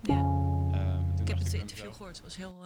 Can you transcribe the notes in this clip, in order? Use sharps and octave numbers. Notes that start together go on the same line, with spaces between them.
F2 C#3 C#4